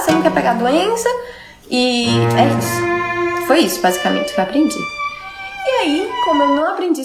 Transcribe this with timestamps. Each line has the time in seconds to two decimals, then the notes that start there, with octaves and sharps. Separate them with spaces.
0.09 F#3 B4
2.07 A#2
2.64 F4
3.88 D5
4.56 D6
5.24 G5
6.09 B5